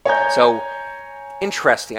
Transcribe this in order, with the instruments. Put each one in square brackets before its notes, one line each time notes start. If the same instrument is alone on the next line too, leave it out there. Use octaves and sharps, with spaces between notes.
[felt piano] C#5 G#5 A#5 G6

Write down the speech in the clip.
So, interesting.